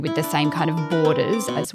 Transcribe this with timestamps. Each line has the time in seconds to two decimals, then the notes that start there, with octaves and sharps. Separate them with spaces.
0.07 E4
0.24 D4
0.44 D4
0.58 A5
0.77 A#4
0.91 B4
1.05 C4
1.33 D6
1.48 B2